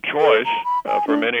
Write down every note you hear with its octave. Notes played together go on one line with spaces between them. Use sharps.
A4
A#5
B5
G#5
D4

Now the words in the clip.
choice uh, for many